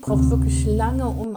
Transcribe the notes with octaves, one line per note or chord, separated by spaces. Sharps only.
D2 C3